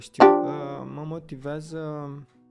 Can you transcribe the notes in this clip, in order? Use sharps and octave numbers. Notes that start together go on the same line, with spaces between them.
F3 D4 G4